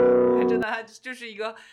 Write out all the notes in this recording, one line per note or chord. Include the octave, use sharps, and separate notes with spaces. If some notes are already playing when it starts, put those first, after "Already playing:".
Already playing: F#2 F#3 B3